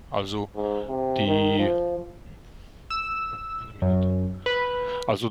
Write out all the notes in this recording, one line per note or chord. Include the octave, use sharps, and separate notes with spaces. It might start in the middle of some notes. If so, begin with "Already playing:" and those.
G#2
C3
D#3
F3
E6
F#2
B4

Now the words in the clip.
also die eine Minute. Also